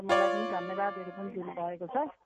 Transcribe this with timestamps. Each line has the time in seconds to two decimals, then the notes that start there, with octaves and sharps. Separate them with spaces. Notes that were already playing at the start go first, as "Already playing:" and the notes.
0.09 F4 C#5 D5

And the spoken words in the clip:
मलाई पनि धन्यवादहरू पनि दिनुभएको छ।